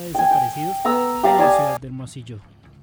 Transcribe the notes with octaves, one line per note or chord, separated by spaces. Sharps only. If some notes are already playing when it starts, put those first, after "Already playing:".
G5 G#5
G5
B3 A#5 E6
G4 F5 A5 A#5
D5 G#5 A5 D#6